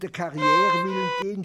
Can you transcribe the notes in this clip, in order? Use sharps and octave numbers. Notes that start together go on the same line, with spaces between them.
C5
B4